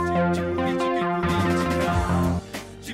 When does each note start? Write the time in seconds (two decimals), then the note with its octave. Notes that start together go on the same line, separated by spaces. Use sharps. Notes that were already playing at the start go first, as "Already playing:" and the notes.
Already playing: F2 F4
0.15 F3
0.37 F3
0.58 C4
0.80 F4
1.01 F3
1.23 E2 F3
1.36 G2
1.45 F2 C4
1.66 E2 F4
1.88 F2 F3
2.09 F2 C3